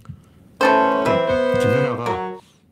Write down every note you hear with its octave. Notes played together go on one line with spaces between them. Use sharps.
E3 A3 B3 C#4 A4 C5
E3 C4 B4 E5
B3 C5
F#3 A#4